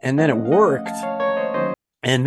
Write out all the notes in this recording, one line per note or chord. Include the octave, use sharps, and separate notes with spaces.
F3 A3 C#4 D#5 F#5
F5
D#5 F#5
F5 A5
C#5 F5
A#4 C#5
C5 D#5
D#3 F#3 A#3 C#4 C5 D#5